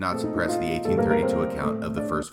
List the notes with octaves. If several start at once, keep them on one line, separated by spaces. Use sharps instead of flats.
A#2 A3 C4 A4
D#4
D#4
F4
G2 D3 G3 A3 A4
A#3 A#4
A#3 A#4
C4 C5
A2 A3 C4
D4 D5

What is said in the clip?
not suppress the 1832 account of the first